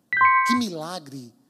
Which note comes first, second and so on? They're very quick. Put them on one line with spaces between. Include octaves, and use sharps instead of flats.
B6 G6 C6 C#7